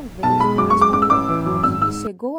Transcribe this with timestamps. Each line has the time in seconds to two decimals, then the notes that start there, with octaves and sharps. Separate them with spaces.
0.23 B1 A5
0.40 G#3 B5
0.58 F#2 D6
0.70 C#6
0.76 G#3
0.81 D6
0.93 A1 D6
1.02 E6
1.10 A1 D6
1.29 E3
1.46 F#2
1.63 G#1 E6
1.81 G#2 E6